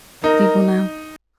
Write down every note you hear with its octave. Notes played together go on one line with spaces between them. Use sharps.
D#4 A#4